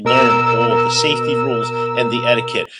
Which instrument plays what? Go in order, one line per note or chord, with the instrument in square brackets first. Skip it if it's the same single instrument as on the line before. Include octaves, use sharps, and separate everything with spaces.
[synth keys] B2 A#4 E6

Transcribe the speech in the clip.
learn all the safety rules and the etiquette.